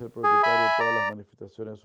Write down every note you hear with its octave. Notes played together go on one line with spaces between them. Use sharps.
G#4
E5 G#5 B5
D5 A#5